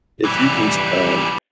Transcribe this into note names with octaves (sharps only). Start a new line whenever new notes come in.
E3 G3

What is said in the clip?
if you can um,